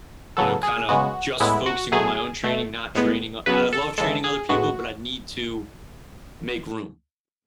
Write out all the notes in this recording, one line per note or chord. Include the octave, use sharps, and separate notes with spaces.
C#3 F#3 B3 A4
G#4
C#3 G#3 B3 F#4
A2 G#3 B3 E4
F#4
B2 F#3 A3 G#4
B2 A3
A2 G#3 B3
C#3 F#3 B3 B4
A4
C#3 E3 G#3 A4
G#4
A2 G#3 B3 F#4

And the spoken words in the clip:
you know, kind of just focusing on my own training, not training. I love training other people, but I need to make room.